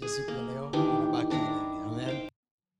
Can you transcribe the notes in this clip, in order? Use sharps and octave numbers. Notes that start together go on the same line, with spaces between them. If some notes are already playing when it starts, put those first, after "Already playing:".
G#4
A#3
D#3 E3 D4 G4
D#3 D4 E4 A#5
C5 F5 G5